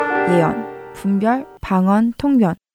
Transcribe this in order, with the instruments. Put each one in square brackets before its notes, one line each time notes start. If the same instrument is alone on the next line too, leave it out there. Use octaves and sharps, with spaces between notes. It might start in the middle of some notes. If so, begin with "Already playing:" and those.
Already playing: [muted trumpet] D4 [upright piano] A4 A#4 D5
[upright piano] F#4
G4